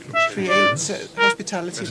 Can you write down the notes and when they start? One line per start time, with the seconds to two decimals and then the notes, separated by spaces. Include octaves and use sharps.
0.15 E5
0.50 D5
1.19 A#4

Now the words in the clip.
create uh, hospitality